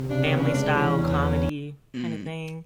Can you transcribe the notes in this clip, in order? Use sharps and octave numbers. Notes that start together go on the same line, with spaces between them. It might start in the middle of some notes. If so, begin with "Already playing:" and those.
Already playing: C3
C#3 D4
C#4
B3
D4
G#3 D4
E3 C#4
E2 C#4
B3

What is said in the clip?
family style comedy kind of thing.